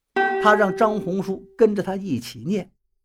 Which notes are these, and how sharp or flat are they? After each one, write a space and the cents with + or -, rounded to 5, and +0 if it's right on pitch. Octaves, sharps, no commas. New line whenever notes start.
G4 -20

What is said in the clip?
他让张红书跟着他一起念，